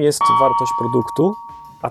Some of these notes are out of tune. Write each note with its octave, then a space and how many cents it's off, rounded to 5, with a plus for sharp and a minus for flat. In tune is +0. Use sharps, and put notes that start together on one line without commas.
A#5 +0 C#6 +35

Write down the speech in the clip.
jest wartość produktu, a